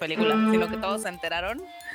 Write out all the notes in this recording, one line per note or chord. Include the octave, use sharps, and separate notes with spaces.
A3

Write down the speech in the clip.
película, sino que todos se enteraron